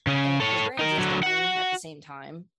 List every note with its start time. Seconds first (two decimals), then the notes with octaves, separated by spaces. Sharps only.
0.07 C#3 C#4
0.40 A4 C#5
0.79 D#4 A#4
0.98 D3 F#3
1.23 F#4 F#5